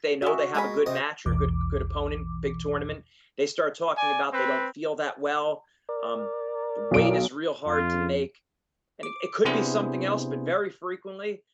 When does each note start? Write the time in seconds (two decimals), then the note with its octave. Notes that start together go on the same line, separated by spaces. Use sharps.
0.22 G#3 F#4 E5
0.55 G#3 A#4 G#5 B5
0.86 C3 C5 D#5
1.26 A#1 E2 B2 E3 D6
3.97 D5 G#5
4.32 C4 B4
5.89 A#4 D5
6.91 B1 D7
7.67 F2 F4
9.03 D6
9.45 C3 B3 D4 E4 G#4 C5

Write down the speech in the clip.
they know they have a good match or a good good opponent, big tournament, they start talking about they don't feel that well. Um, the weight is real hard to make. And it, it could be something else, but very frequently,